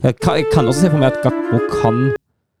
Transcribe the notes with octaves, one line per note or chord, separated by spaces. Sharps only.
A4
A4
F4
D4
E4
F4
G#4
G#4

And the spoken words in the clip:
Jeg, kan, jeg, kan, også se for meg at Gakbo kan